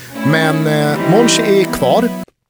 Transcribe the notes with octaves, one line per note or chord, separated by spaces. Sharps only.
A3 C#4 E4
E3 G3 C4 D#4 G4
F#3 B3 E4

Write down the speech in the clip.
Men eh, Monchi är kvar.